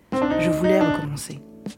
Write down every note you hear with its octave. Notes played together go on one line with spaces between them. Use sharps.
C4
D4
D#4
D#4
D4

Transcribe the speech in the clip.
Je voulais recommencer.